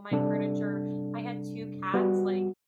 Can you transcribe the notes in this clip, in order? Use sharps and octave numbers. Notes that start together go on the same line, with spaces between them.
C3 G3 D4 A4
G3 B3 F#4